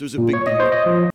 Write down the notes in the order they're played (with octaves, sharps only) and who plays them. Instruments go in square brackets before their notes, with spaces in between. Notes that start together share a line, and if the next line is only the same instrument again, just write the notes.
[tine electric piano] A#2
C#5
D#5
C5
D#5
F3